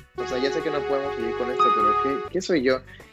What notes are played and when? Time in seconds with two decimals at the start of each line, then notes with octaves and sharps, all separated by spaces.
0.18 F#4 G#4
1.59 D#6